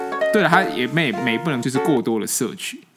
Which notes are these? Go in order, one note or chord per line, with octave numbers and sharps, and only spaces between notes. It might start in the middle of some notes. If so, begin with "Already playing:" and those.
Already playing: C#4 F#4 A4
C#5
D#5
D#4 A4 F5
F4 A#4
C#4 F#4 A4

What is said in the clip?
对了，他也镁镁不能就是过多的摄取。